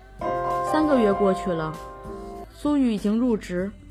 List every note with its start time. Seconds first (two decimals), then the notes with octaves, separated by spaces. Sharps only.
0.21 C3 F3 C5 F5
0.44 C5 F5
0.67 D5 G5
0.90 C5 F5
1.13 C5 F5
2.04 A2 G3